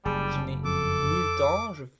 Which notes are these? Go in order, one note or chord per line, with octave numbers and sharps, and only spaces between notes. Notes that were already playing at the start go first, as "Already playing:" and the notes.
F#1 G3 G#4 A5
F2 A4 D6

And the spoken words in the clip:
je n'ai ni le temps, je,